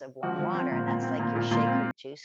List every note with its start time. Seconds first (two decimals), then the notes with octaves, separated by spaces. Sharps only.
0.23 F3 F#4
0.39 F3
0.55 C4
0.72 A#2
0.88 A#2
1.03 C4
1.19 A#2
1.35 A#2
1.51 A#2 F4
1.67 C4